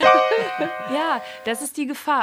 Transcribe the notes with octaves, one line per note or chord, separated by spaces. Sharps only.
C5 D#5 F#5 D6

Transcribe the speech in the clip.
ja, das ist die Gefahr.